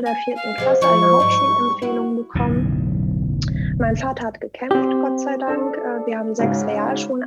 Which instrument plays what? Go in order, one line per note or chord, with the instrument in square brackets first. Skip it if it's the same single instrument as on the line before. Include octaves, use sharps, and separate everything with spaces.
[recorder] G#5
F5
[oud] C3 G#3 B3
[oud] F3 E4 [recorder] C#6
[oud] G#2 G3
E4 F#4
[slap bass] D1 B1 F#2 E3
[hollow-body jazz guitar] C4 G4
[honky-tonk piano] D4 A4
G#2 C#3 F#4